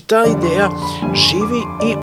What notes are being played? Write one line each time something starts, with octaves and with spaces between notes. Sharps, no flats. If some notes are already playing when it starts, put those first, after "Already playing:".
F2 D3 G3 D5
C6
C6
B5
F2 D3 G3 G#5
C6
D6
C6
D3 G3 D5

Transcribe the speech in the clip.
ta ideja živi i